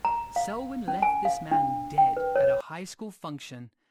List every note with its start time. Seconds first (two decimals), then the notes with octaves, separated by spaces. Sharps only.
0.05 A#5
0.36 F5
0.88 C#4
1.02 G#5
1.25 F5
1.51 D4
1.98 G5
2.17 B4
2.36 C#5